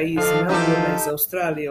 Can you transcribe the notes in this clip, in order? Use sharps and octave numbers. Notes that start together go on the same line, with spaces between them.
F3 D4 A4 D#5 F5
E3 D#4 F4 G4 A4